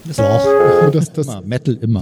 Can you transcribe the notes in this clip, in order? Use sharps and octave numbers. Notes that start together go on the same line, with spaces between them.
C#4
G#4
F2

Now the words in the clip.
Doch. Und das, das, Immer, Metal immer.